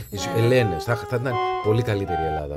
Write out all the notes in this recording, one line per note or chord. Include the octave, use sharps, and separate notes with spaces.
C#4
G4
G#4
F#4 C6
B3
F5 G5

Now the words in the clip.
Ελένες. Θα, θα ήταν πολύ καλύτερη η Ελλάδα.